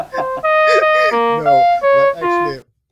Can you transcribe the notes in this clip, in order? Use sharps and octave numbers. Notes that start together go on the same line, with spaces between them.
C5
D#5
D#5
A#3
F5
C#5
F4